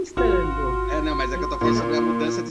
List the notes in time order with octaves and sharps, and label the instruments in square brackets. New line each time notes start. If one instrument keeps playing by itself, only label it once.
[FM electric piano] G#1 F4 F6 [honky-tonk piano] F#4 [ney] C6
[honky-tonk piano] A#2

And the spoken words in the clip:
estando. É, não, mas é que eu estou falando sobre a mudança de